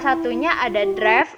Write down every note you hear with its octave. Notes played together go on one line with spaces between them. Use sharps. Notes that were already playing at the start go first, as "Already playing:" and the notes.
Already playing: E4
F4
G4
F#4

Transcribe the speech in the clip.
satunya ada draft